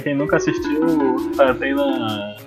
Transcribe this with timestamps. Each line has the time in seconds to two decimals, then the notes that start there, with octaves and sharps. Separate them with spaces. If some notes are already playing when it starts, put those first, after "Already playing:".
0.20 G4
0.33 F#4
0.47 D#4 F4
0.64 D4 E4
0.82 C4 D4
1.00 D4 E4
1.89 D4 E4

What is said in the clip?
quem nunca assistiu, tá- tem na,